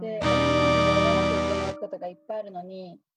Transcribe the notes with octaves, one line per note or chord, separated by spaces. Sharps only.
E2 B2 G3 D#4 D5